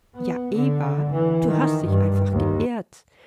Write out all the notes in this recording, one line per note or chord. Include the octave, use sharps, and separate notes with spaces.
B3
D3
E3
D#3
G2
D#2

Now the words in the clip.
ja eh war, du hast dich einfach geehrt,